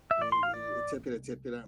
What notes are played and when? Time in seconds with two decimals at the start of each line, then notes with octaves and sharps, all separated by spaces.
0.11 E5
0.22 D5
0.32 C6
0.43 F5
0.54 D5